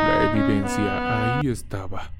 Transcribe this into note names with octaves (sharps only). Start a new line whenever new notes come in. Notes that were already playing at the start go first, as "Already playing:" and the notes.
Already playing: D#4
C#4
B3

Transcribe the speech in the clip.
La evidencia ahí estaba.